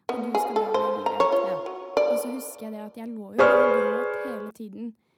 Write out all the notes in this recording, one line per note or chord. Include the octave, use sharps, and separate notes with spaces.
B3
G#4
A4
C5
A#5
C#5
F4
F#3
D5
G#4 B4 C5 D5 C#6 F6